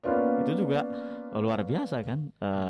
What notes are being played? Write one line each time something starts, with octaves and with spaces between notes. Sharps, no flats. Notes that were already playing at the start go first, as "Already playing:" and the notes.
A#3 B3 C#4 F4 B4 D5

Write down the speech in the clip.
Itu juga luar biasa kan e,